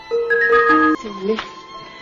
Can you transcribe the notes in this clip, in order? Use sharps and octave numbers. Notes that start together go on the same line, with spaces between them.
A#4
A#4 G#6
A#6
A#4 D#6 G#6
D#4 D#6 G#6